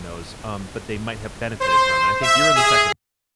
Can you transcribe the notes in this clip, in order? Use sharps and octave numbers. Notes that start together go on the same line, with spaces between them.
C5
E5
G#4